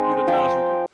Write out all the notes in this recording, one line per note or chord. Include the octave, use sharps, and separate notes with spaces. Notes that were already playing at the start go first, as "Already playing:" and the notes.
Already playing: G#3 C4 D#4
F3 F5 G5